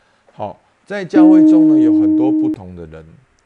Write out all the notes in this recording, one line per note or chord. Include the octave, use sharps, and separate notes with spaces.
D#4